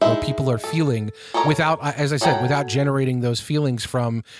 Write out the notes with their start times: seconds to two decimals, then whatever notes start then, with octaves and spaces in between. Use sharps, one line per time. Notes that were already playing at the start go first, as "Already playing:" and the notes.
0.01 G#3 D#4 E4 E5
0.64 A4
1.34 A4 A#4 C#5 D#5 A#5
2.21 F#3 A4 F#5 G5 A#5